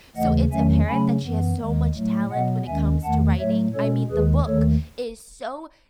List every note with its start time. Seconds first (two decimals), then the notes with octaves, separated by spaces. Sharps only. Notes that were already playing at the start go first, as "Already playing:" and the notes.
0.16 D#2 C#3 E3 A3 D#5 F#5
0.52 E2 D#3 F#3 A3 C#4 E5 G#5
0.87 C#3 F#3 A3 C#4 G#5 B5
1.23 F#2 E3 B3
1.60 D#2 D#3 G#3
1.96 A2 F#3 A3
2.31 B2 F#3 B3 D#5 F#5
2.67 D#2 D#3 G#3 C#4 E5 G#5
3.03 E2 D#3 A3 F#5 A5
3.39 A2 F#3 A3 C#5 E5
3.74 B2 G#3 C#4 A4 C#5
4.11 D#2 D#3 G#3 G#4 B4
4.46 D#2 D#3 A3 A4 C#5